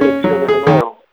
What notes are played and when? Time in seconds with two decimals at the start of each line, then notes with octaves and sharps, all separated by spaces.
0.01 C#4
0.24 F#3
0.48 G#4
0.67 D#3